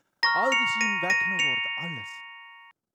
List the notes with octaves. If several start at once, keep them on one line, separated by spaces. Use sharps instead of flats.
A#5 C#6 F6 A#6
C#7 F7
A#6 D#7
A#6 D#7
C#7 F7